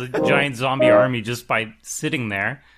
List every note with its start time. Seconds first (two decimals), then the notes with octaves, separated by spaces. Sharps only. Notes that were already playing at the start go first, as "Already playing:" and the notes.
0.16 F2 D#3 G3 D#4 C5
0.79 G3 D#4 C5 D#5